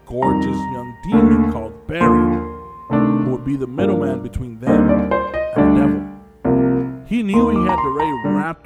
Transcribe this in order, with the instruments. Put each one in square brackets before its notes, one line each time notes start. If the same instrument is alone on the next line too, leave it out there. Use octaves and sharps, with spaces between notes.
[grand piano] F2 D#3 G3 A#5
D#2 D3 A3
D#2 D3 F3 C6
C3 D#3 A3 D4
G2 F3 A#3 D4
D#2 D3 G3 C4 D#4 D#5
D5
C5
D#5
D2 D3 G3 D4
C2 C3 F3 A#3
D#2 D#3 A#3 D#4 C6
D6
A#5
C6
A#5
D3 G3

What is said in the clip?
gorgeous young demon called Baron, who would be the middleman between them and the devil. He knew he had de Rais wrapped